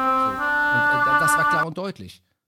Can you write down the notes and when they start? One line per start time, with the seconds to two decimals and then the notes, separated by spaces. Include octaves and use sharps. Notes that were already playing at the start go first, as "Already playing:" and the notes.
Already playing: C4
0.39 D4